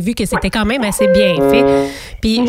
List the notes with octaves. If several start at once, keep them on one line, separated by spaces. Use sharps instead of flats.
C5
C#3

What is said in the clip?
vu que c'était quand même assez bien fait. Puis mhm.